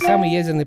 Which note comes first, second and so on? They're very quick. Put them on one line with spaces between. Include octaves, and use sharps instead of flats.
F4 F5 G5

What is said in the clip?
самой ядерной